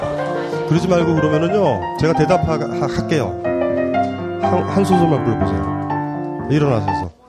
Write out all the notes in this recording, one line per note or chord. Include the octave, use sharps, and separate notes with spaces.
D3 D5
C5
F3
A#4
D#3 A#4
D#2
G2 A#4
C5
D#3
D#5
G2 F5
A5
F3
A#5
C3 A#5
G5
D#3
F5
A#2
F3
A2
F3
F2 D#5
D5
C3
D#5
G2 F5
F3
G2 G5
D3
F2 G5
D3
G2
D3
D3 A5
F3
D#2
D3
A5